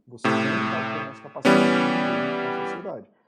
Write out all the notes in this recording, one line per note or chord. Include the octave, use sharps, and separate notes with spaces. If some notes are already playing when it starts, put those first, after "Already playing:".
A2 C3
E3 G3 B3 C#4